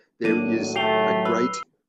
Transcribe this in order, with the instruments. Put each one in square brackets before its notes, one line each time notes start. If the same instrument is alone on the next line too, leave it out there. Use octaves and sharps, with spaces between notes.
[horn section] A2 D#3 F#3 [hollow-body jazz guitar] A#3 D4 [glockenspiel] D#7
[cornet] A3 [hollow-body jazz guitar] G4 [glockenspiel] C7 F7 G7
[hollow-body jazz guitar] B4 [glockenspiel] E6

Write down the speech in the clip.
there is a great